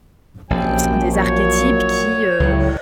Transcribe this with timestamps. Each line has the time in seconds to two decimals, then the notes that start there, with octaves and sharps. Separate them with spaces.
0.50 A#1 C3 F#3 C#4 G5
1.13 A#2 F#3 C#5
2.40 C#2 A2 F#3 G3 A3